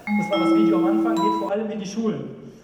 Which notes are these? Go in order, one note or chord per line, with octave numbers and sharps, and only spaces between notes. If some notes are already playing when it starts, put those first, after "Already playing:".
G#3
E4
B5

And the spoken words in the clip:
das war das Video am Anfang, geht vor allem in die Schulen